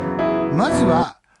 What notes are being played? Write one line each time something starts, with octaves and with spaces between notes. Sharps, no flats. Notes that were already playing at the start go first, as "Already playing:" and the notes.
Already playing: F#2 C#3 E3 B3
E4 G#4
F#1 E2 B2 F#3 B3 E4